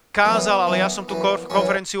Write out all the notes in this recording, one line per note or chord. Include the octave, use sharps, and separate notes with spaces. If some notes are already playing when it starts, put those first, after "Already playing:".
F#2 E3 B3
F#2 E3
F#2 E3
F#2 E3 C#4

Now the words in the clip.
e, kázal, ale ja som tú konferenciu